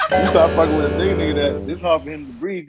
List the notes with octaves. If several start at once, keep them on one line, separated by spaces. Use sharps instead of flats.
E2 G2 F#4 A4 C#5 D5 F#5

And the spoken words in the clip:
you start fucking with a big nigga that it's hard for him to breathe.